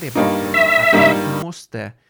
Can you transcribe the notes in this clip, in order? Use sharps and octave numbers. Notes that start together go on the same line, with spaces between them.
G2 G3 A#3 D#4
E5
G2 G3 A#3 D#4